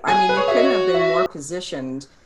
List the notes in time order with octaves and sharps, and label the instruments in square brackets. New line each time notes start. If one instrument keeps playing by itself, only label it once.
[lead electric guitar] G#4 [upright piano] G#5
[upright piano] B4
C#5
[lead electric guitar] F#4 [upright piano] E5
[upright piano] D#5
C#5
E5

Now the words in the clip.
I mean, you couldn't have been more positioned